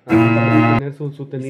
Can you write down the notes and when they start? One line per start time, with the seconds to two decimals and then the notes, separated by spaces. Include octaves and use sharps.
0.10 A#2 E4
0.51 D#4